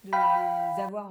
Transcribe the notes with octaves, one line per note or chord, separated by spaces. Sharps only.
F5 G5 B5